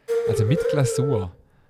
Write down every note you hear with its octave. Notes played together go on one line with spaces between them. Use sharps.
A#4
A4
G4
A4
C5
A#4
C5
A#4
A4